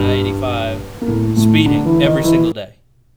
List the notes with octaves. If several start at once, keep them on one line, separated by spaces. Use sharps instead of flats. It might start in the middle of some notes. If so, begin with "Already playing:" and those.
Already playing: G2 G3
A#3
A2 A3
A2 A3
D3 D4
E3 E4
D#3 D#4
E3 E4